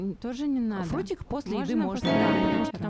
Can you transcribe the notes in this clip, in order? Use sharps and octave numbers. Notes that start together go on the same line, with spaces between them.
F#1 A2 A3 C#4 D#4 C5 E5